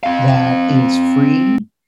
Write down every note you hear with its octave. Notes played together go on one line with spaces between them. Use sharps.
C4 F5